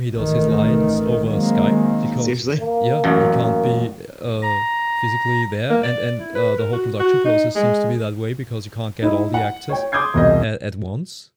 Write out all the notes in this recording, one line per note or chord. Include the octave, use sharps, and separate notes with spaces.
A1 D#3 A3
D#3 F#3 G#3 A#3 C4
A#3
A1 F#2
A#5
A#3
D5
E4
B4
A#4
F#4
F#4
D#4
G#3
D#4 E4
F#5
C#5 G5
C6 D6 D#6 G6 G#6 C7
E1 C2 D#5